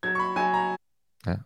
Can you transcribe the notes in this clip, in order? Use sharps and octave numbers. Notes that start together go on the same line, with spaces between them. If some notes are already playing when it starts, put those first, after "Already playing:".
F#3 G#6
C#6
B5
F#3 G#5
A#5